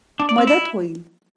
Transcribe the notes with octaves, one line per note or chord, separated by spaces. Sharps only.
D4
D5
C4
E4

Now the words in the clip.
मदत होईल